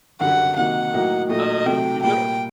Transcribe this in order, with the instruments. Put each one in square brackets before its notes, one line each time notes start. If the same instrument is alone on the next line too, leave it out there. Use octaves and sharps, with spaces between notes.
[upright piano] F#2 D3 G3 D4 [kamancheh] F#5
[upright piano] C3 D#3 F#3 A#3 D#4 [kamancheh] F#5
[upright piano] A2 F#3 A#3 D#4
[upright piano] A#2 F#3 A3 D#4 [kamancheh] D#5
[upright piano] C3 F#3 A3 [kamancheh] G5
[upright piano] A#2 G3 A#3 [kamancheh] G5